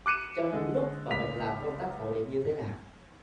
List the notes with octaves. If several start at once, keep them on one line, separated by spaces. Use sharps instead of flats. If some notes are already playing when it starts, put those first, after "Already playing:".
D6 F#6 C#7 D#7 E7
D3 G#3
C#2 B6 F7